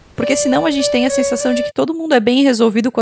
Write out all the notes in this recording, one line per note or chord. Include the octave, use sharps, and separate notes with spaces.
D5
D5
C#5
D5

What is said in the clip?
porque senão a gente tem a sensação de que todo mundo é bem resolvido com